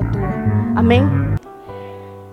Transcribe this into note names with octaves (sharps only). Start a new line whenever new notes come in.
A1
D3
A3
G#2
A#3
F#2
G2
C#3
G#1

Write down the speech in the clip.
à toa. Amém?